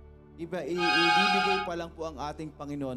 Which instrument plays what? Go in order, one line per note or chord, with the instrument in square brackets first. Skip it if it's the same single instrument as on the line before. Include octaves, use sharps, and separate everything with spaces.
[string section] F#5 G#5 D#6 F6 G6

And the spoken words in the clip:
Iba, i- ibibigay pa lang po ang ating Panginoon.